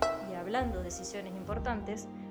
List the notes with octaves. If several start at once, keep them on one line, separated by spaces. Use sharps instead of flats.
E5